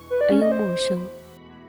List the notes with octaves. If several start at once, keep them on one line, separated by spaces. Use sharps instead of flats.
B4
D5
C#4
D#5
C5